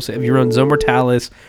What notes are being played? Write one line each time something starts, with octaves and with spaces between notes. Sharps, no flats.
A2 G#3 D4 A4